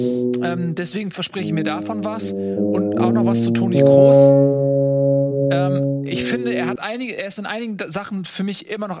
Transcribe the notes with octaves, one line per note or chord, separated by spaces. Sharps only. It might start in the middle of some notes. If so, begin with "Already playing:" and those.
Already playing: B2
G#2
G2
G#2
A#2
C#3
C#3
C#3
B2